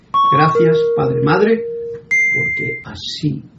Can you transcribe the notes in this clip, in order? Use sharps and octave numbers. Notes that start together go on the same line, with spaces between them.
C#6
A#4
C7